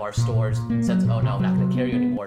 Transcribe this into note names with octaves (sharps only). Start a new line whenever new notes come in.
A#2
A#2
A#2
A#3
F#3
A#2
C3
F#3
C3
B3
B3